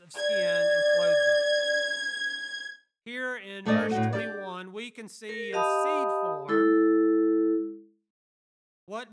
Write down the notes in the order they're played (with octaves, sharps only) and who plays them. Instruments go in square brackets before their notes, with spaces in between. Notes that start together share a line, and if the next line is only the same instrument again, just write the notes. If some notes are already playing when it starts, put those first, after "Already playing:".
[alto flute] D5 [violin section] G#6
[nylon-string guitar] G#2 A3 D4 D5 D#5
A2 F#4
G4 D5
[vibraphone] A#4
G4 D#5 F5 A5 B5 D#6
G#3 E4 A4